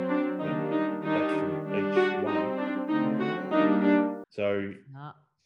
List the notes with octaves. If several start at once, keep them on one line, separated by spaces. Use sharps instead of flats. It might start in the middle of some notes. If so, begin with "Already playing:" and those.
Already playing: F#3 C4
D4
D#3 G3 A#3 D4 D#4
D#4
D#3 G3 D4 D#4
G3 D4
F#4
G3 C4 D#4
D4
D3 A3 C4 D#4
F#4
G3 A#3 D4 D#4
D4